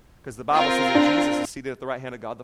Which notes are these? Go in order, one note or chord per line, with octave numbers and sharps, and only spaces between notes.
C4 F4 A#4
D4